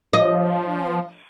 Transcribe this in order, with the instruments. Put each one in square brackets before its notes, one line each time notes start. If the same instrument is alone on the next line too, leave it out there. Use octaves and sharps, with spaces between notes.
[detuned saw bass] F3 [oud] D#5